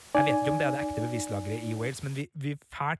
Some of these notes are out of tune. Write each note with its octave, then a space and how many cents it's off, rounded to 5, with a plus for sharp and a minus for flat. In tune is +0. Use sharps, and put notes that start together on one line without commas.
D#4 -25 D5 -15 G#5 +0